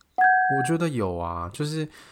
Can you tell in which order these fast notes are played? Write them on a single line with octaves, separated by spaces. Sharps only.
F#5 G#6 G6